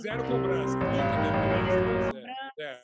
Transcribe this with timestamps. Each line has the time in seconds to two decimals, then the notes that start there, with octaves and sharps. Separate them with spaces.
0.10 C2
0.29 C3
0.45 G3
0.63 C4
0.81 A1
0.99 G2
1.15 D#3
1.34 A1
1.50 F#2
1.68 F#3
1.86 A#3